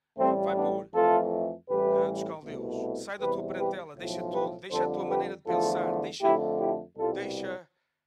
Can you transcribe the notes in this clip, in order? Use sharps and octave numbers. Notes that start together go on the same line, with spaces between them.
A1 A2 G3 A3 C4
B3 D4
F2 E3 A3 F4 A4
A1 A2 E3 G3 G4 B4
C2 B2 A3
E2 C3 G3 G4 B4
G4 B4
B1 A2 F3
G4 B4
F2 D3 G3 A4 C5
G4 B4
E2 D3 F3 A3 F4 A4
F2 D3 A3 E4 G4
E4 G4
C2 B2 G3 F4 A4